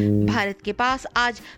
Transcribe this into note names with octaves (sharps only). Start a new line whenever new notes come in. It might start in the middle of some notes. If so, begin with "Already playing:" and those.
Already playing: G#2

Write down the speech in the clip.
भारत के पास आज